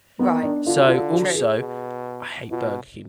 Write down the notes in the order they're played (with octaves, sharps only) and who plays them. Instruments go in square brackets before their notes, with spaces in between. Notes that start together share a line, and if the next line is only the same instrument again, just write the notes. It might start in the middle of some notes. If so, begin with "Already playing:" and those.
[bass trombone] D#3 [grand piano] B3
[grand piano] D4
[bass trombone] D3 [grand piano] F4
[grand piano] F#4
F4
F#4
G#4
[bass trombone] B2
[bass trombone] B2 [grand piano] F4